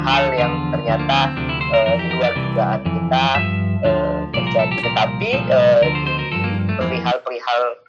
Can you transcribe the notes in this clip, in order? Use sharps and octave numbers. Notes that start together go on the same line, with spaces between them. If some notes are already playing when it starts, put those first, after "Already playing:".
Already playing: D2 D3 F3
A4
E2 D3 F3 F4
D2 D3 F3
A#3
C4
C4
D2 C3 F3 D4
E4
C5
A#4
F2 E3 A#4
G4
A#4
D5
C2 C3 E3
F2 E3
G2 F3 E5
D2 D3 F3
C2 A#2 F3 D5
A#4
A4
G4
C2 A#2 F3 A#4
C2 A#2 F3 A4
D2 D3 F3 A#4
C5
C5
A#4
G2 F3 A4
A#3
A3
F2 E3 A#3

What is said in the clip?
hal yang ternyata eh, di luar dugaan kita eh, terjadi. Tetapi eh, di perihal-perihal